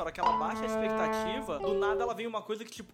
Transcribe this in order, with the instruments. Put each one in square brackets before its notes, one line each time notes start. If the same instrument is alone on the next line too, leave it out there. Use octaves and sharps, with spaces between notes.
[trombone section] A3 [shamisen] A#5 B5
[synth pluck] G4 C#5